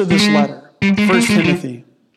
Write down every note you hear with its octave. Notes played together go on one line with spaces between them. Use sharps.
G3
G#3
G3
G#3
A#3
G#3
F3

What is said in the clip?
of this letter, 1 Timothy,